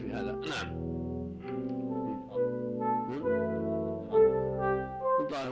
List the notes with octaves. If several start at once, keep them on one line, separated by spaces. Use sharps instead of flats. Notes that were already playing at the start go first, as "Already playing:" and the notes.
Already playing: C2 B2 A3
G4
E2 B2 F#3
B2 G3 C4 G4
A4
B2 A3 D4 B4
A4
F#2 E3 A3 E4 B4
C2 C3 G3 A4
G4
C5